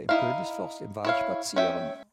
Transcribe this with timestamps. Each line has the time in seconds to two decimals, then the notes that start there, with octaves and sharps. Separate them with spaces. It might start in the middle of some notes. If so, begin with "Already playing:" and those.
0.09 D#4 E4 F5
1.05 E4 C#5 F5
1.56 C#4 E5 G5